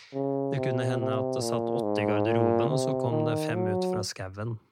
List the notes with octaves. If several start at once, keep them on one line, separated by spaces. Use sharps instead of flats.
C#3
C3
C3
A#2
G#2
A#2
C3
D#3
F#3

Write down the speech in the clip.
det kunne hende at det satt åtte i garderoben, og så kom det fem ut fra skauen